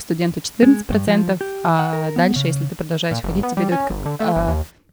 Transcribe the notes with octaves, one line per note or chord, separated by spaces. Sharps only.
G#3
G2
F3
G4
F#5
A#4
B3
C#3
A#2
F#1
B3
G3
C#4
G1
D3
A3
G1
D#2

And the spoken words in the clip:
студенту 14%, а дальше, если ты продолжаешь ходить, тебе дают как